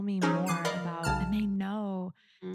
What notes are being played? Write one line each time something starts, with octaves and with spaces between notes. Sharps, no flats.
F#3 C#4 D#4 G#4 A#4 C5
E3 D6 F#6 C7 D#7
A#4 D5 D#5 F5 B5
B1 C#3 A5 F6